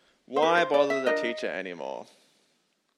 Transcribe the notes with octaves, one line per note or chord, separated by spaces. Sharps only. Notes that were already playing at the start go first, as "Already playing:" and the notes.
C5
D#4 G4 A#4 B4
C5
D5
E5
D4 F4 A#4 D#5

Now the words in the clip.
Why bother the teacher anymore?